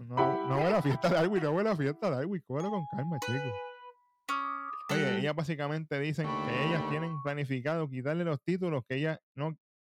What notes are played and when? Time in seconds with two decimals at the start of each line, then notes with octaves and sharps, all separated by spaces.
0.17 E4 G4 F#5 G5 B5
2.60 G#5
3.22 B4
4.29 C#4 D6 D#6
4.89 G3 G4 A4 F#5
6.24 D#2 D3 A3 G5 B5 C#6